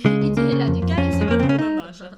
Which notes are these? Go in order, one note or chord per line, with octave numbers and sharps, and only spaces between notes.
C#3 G#3
C#2
C#3 A#3
C#3
F2
F2
F2 C#4
F2
G#3
F2 A#3
C#3 C4
C#4
D#4